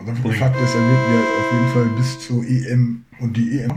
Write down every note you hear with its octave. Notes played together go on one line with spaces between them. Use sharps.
E4 C5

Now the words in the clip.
Also bringen. Fakt ist, er wird ja auf jeden Fall bis zur EM und die EM.